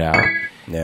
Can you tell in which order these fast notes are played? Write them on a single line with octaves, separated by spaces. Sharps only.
C#7 G#6 B6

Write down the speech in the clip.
out Yeah.